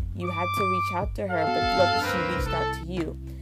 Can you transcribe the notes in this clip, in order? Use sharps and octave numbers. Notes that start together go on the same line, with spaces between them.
D6
A4 F5
A#3 C4 A#4 B4
A4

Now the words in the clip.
You had to reach out to her, but look, she reached out to you